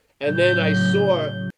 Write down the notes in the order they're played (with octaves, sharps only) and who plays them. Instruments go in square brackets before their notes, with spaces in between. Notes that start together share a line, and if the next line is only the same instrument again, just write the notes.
[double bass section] A2 C#3 F#3 [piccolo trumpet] G6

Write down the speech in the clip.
and then I saw